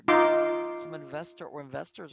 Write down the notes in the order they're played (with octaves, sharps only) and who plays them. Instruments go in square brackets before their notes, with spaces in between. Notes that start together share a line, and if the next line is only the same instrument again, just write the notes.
[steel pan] D#4 F4 C6 D6